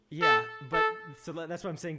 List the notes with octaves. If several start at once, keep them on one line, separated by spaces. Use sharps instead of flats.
A4
A4